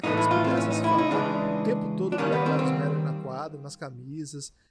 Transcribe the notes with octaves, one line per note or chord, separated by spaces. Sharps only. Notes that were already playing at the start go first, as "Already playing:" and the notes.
A2 E3 A3 D#4
E4
F4
C4
C#4
D#4
E4
D#4
C#3 E3 G#3 D4
D4
D#3 G3 A#3 C#4
B3
C4
C4